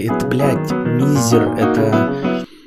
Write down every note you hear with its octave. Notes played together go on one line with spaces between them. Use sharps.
F#3 B3 E4 G#4
C#3
F#3 B3 E4 G#4
D#3
F#3 B3
D#3
F#3 B3
A#2
A#3 D#4 F#4
A#2
A#3 D#4 F#4
C#3
F#3 B3 E4
C#3
F#3 B3 E4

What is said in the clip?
Это, блядь, мизер, это